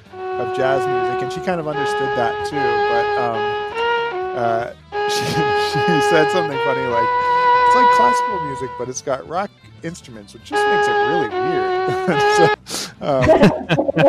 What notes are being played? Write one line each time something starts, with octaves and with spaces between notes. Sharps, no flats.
F#4
G#4
G#4
G#4
A#4
F#4
G#4
G#4
G#4
A#4
B4
G#4
F#4
G#4